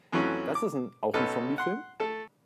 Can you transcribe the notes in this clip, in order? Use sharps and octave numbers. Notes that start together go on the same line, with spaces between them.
F2 E3 F#3 A3 C#4
D6
B1 C#4 D#4 A4 B4 F6
F#5 C6
A3 A4 A5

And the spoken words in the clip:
Das ist ein, auch ein Zombie-Film,